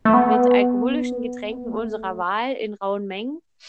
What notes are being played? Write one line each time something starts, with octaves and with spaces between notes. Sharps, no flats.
A3
B3
A3